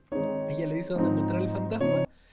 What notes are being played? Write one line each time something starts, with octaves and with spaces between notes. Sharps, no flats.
D#3 G#3 C4 D#4 C#5
G#2 F3 C4 D#4
C#3 F3 C4 D#4 C#5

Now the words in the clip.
ella le dice dónde encontrar el fantasma